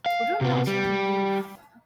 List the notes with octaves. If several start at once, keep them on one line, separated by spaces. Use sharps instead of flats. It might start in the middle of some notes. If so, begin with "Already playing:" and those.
F5
C3 B3
G3